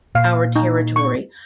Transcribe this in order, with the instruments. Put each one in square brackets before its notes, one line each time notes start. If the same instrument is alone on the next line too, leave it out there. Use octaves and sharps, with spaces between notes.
[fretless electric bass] A#2 [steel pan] F5
[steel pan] D#4
C#6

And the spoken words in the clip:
our territory,